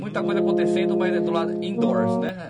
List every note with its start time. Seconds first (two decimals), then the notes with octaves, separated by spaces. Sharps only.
0.12 F3 G#3
1.76 F#3 A#3